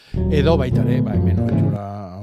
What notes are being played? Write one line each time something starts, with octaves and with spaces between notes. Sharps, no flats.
D#1 F#3
A#2 D3 G#3 B3
F#2 F3
A#2
G#2 C#3 E3